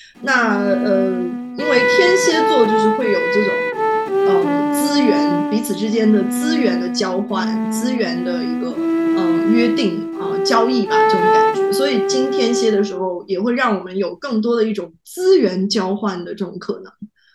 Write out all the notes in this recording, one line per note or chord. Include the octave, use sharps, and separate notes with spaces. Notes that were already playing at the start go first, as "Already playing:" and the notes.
B3
B4
A4
A4
B4
A4
G4
D4
B3
A3
B3
E4
G4
A4
A4
G4